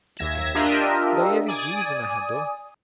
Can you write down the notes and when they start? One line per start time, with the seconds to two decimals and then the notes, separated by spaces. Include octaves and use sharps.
0.19 D#2 E5 G#6 A#6 E7
0.54 D4 F4 G4 A#4 D#5 E5
1.48 D5 G#5 D#6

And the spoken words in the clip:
que pena. Daí ele diz, o narrador,